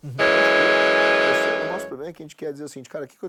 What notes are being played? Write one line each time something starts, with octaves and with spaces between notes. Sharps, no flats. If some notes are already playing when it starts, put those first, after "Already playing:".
F#2 E3 G#3 C#5